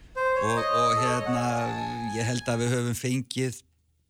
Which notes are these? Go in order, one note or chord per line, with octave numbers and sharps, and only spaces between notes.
C5
C#5
D#5
A4
C#5
D#5
F#5
G#5
A5
G#5